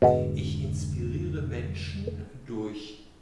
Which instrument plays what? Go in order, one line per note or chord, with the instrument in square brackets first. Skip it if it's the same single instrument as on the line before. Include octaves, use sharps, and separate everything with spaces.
[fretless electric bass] F1 G#2 D3 [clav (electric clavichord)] B2 G#3 B3